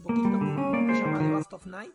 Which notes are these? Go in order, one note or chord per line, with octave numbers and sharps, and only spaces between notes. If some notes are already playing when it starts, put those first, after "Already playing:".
A#3
G3
D3
C#4
A#3 D5
G#3 C5
D#3
D#3